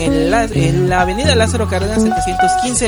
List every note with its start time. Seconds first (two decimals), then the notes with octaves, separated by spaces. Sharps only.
0.07 C#4
0.56 C#3
0.98 G#5
1.24 F2
1.97 A3
2.11 F#5
2.39 F#5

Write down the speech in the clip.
en la, en la avenida Lázaro Cárdenas 715,